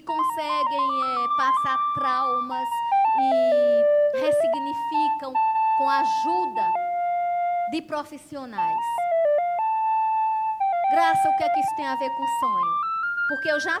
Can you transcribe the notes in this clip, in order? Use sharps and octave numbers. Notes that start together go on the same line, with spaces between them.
A#5
C6
A#5
C6
A#5
C6
D6
E6
D6
D6
C6
D6
A#5
A#5
G5
A5
G5
E5
D5
C5
D5
E5
A#5
A5
A5
A5
A5
F5
A5
A#5
F5
E5
D5
F5
A5
G5
F5
G5
F5
G5
A5
A#5
A#5
C6
D6
E6
F6
F6
G6